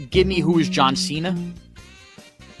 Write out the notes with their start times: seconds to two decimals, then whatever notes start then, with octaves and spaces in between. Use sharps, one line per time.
0.14 C#2
0.33 F#3
1.29 F3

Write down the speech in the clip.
Give me who is John Cena.